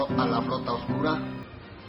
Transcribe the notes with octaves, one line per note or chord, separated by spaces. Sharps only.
E2 C3 G3 C#4
C3 G3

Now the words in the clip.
a, la flota oscura.